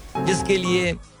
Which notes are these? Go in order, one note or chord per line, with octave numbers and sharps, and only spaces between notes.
C3 F#3 A3 C4 G#5
G#5
G#5
A2 F#3 C4 C#6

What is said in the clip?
जिसके लिए